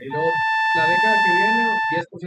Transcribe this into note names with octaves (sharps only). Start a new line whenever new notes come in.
A5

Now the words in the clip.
Y luego la década que viene, 10%